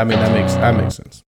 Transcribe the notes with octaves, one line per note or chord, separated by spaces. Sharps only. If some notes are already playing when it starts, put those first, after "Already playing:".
B1 F#2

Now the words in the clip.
I mean, that too. makes that makes sense.